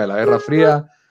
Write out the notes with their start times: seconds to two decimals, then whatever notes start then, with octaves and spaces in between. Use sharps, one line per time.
0.23 G#4
0.55 A4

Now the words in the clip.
de la Guerra Fría,